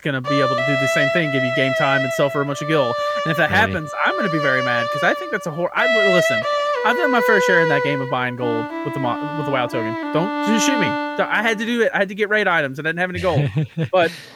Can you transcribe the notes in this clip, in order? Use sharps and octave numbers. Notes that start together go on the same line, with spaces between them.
D5
E5
E5
D5
D5
E5
D5
B4
D4
E4
D4
E4
D4